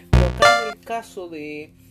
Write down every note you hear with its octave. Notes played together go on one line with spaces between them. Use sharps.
B1
D5 F5